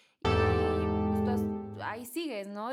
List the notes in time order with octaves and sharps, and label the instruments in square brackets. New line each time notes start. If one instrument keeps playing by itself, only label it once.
[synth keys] E2 G#2 G4 A4